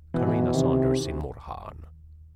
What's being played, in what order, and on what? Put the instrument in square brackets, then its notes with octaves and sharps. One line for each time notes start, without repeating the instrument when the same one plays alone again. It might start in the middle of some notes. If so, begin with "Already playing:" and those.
[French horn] B2 [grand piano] E3
[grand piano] E3
E3
[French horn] C3 [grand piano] D#3